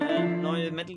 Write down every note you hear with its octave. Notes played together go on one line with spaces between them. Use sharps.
D4
E4
F3